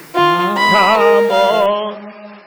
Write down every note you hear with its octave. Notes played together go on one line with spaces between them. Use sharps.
F4
B5
A#4
F5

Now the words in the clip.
come Come on